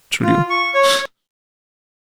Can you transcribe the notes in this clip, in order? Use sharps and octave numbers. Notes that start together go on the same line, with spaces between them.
F4
C#6
C#5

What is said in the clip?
Entschuldigung.